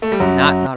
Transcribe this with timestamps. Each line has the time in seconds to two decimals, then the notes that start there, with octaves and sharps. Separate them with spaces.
0.02 A3
0.12 G3
0.20 F#2 F#3